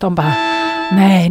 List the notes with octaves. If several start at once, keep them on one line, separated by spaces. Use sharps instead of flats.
E4 A5